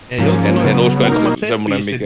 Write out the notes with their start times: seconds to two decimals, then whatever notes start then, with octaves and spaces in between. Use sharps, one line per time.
0.18 G#2 F3 A#3 C#4
0.64 C#3 F#3 B3
1.09 B2 A#3 D#4 A#4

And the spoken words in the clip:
Ei, en, en usko, että se, semmonen mikä...